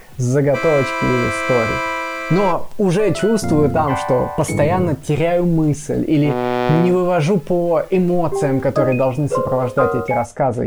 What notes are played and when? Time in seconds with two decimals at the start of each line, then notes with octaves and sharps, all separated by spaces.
0.54 E4 C5 B5 D6
2.99 D5
3.15 E5 F#6
3.42 F2 A#2 F5
3.88 D5 F#5 G5 A5 B5 C6
4.48 A1 G2 D3 E3 G#3 C#7
6.25 B2
8.32 G4 G5
8.76 D#4 G4 D5 D#5 D#6
8.92 D#7
9.30 G#4 B4 C5 D5 C6
9.78 A#4 C#5 F#5 C6 D#6 F6
10.08 G#5 C#7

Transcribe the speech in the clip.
заготовочки из историй. Но уже чувствую там, что постоянно теряю мысль или не вывожу по эмоциям, которые должны сопровождать эти рассказы.